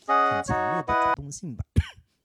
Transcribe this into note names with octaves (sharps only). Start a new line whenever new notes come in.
C#4 G#4 D#5 F#5
D#4 F#4 C#5
E4 B4 D#5 F#5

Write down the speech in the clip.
很强烈的主动性吧。